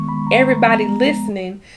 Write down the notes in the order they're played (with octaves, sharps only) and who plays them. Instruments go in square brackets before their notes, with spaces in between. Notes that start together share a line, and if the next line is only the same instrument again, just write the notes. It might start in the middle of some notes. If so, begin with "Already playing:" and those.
Already playing: [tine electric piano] D#3 G#3 B3 C#6
B5
A#5
F3 G#3 B3 A#5